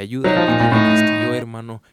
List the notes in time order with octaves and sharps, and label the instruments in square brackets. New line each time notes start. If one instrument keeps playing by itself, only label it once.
[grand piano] F#3 [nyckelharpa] D#4
[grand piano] F3
A#2
A#2
[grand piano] A2 [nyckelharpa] D#4